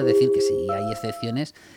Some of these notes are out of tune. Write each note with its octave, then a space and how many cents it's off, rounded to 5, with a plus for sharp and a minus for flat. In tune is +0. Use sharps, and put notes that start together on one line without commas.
E4 +0 G4 +45 C5 +0
F5 -40 E6 +0